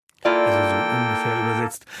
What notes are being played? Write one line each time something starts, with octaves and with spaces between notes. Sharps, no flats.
A#3 E4 F4 A4 D5 G5